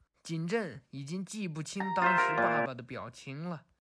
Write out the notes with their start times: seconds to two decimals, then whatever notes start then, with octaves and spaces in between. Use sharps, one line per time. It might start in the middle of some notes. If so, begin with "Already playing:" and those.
1.80 A#5
2.02 F4 C5 E5
2.18 A#4
2.38 A#2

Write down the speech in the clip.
景镇已经记不清当时爸爸的表情了。